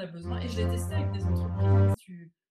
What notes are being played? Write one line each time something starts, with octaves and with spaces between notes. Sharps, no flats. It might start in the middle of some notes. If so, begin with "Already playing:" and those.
F2 F3
F2 F3
G2 G3
F2 F3
G2 G3